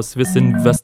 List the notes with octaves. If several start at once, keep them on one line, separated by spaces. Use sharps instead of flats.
F#3
A#3
D#3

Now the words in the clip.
wissen, was